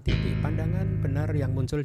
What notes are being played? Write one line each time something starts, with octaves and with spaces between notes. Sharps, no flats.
G#1 D#2 B2